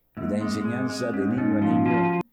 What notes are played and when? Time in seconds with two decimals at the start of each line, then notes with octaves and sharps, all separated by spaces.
0.17 G#2 A#3
0.41 G#3 C4
0.65 G#3
0.78 C4
0.89 G#3
1.13 G#2 C#4
1.31 C#4
1.38 G#2 D#4
1.62 F3 F4
1.85 F3 F#4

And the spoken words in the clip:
y la enseñanza de niño a niño